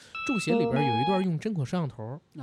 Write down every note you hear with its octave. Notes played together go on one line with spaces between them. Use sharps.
E6
A#3
G#5